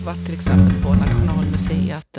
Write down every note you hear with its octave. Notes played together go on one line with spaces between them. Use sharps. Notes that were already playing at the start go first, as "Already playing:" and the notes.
Already playing: F2
F#2
G#2
F2
F#2
G#2
A#2
F#2
F#2
F#2
F#2
F#2